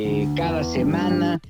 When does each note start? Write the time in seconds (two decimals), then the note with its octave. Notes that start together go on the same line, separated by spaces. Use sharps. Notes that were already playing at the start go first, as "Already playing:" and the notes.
0.04 D2 D3
0.39 E2 E3
0.75 G2 G3
0.93 G2 G3
1.10 G2 G3